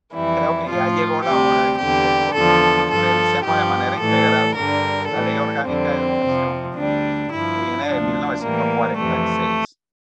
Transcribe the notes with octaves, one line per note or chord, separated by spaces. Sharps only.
F2 E3 G3 E4
A2 F3 F4
D2 C3 G3 G4
E2 D3 G3 G4
E2 D3 F3 A4
G2 F3 A4
G2 F3 G4
A2 E3 G3 A4
G2 D3 G3 A#4
A2 E3 G3 A4
F2 D3 G3 C4
F2 C3 F3
D2 D3 G3 D4
G2 F3 E4
D2 C3 F3 D4
A2 E3 G3 A#3
F2 C3 E3 A3